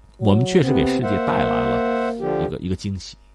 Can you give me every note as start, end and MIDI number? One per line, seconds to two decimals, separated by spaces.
0.21 0.62 54
0.63 0.97 48
0.63 0.97 59
0.63 1.02 60
1.03 2.42 58
1.03 2.09 72
1.03 2.09 76
1.03 2.09 78
2.20 2.46 50
2.20 2.46 53
2.20 2.46 67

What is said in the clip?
我们确实给世界带来了一个一个惊喜，